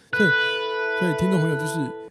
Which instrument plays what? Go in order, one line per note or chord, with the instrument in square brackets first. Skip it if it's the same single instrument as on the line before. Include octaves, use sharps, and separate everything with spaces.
[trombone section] E4 A4 [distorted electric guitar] B4 [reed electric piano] F#6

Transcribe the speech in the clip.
所以，所以听众朋友就是。